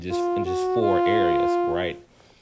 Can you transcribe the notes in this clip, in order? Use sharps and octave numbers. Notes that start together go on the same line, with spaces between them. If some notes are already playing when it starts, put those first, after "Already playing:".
F4
F#4
F4